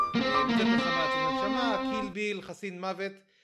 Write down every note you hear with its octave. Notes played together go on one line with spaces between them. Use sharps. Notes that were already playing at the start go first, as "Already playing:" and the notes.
Already playing: D6
A#3
C4
D6
A#3
A3
A#3
C4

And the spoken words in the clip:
אה, מצאת החמה עד צאת הנשמה, קיל ביל, חסין מוות,